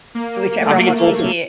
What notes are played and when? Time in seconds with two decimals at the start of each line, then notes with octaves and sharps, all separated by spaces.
0.15 A#3
0.61 A3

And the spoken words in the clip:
So which everyone wants to hear.